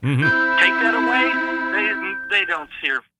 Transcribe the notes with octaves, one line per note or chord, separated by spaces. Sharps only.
C4 E4 G6